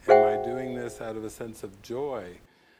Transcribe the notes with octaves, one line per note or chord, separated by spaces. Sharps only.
F#4 G#4 C5 E5 F#5 G5